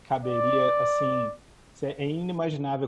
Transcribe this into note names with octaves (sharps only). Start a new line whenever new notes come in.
D5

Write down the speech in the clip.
caberia assim, é inimaginável